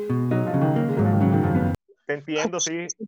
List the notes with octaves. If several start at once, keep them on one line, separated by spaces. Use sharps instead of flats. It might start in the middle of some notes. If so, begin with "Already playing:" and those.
Already playing: G#3
B2
F#3 D#4
F3
C#3
D#3
A#3
G#3
G#2 F#3
F3
D#3
C#3 F#3
D#3
F#2 F3
B3